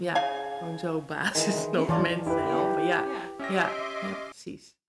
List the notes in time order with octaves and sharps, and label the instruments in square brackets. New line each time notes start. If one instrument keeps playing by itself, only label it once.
[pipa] C#3 F5 G#5
[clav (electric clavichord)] D#3 E3 [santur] G#3
[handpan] E3 [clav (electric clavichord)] C#4 F4 [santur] D5 A5 C6
[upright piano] E4 B4 [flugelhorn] G4
[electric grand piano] C#4 G4 A#6 [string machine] D#5 C6 D6 [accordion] E5